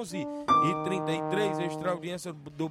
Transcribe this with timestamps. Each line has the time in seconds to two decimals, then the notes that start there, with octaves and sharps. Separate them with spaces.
0.12 D4
0.48 D#3 D6